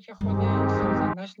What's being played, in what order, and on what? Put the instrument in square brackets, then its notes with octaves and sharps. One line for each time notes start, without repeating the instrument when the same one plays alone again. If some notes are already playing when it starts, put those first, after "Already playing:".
[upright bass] G2 [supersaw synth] D#3 G#3 C4 D#4 G4
[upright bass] G#2